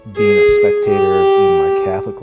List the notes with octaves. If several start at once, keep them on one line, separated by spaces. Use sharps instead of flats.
G#4
G4